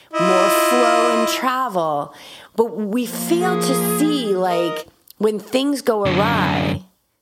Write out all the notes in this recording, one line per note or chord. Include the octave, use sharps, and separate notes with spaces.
E4 F4 D#5
F3 A#3
G#4
A#4 D#5
F#2 D3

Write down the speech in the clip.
more flow and travel. But we fail to see, like, when things go awry,